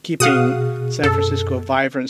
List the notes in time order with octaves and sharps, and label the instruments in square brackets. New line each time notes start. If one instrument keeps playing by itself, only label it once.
[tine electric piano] B2 G#4 [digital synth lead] F#4 [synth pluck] F5 F#5 D#6
[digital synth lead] F#2 [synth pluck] A4